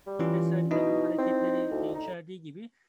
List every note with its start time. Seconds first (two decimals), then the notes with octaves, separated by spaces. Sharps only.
0.06 G3
0.19 E3 C#4 F4
0.71 B2 D#4 E4 D#5
1.18 C4
1.70 D2
1.94 D#4